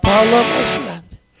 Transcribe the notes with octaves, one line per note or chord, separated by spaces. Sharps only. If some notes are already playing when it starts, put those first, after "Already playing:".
F#3 A3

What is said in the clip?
pala más grande.